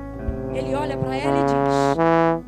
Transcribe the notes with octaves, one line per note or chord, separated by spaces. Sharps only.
C3
C#3
E3